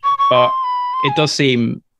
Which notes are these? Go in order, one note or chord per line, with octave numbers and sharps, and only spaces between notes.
C#6
C#6
C6
B5
C6
G#5